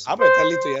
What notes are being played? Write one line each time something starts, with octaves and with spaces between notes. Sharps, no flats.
C5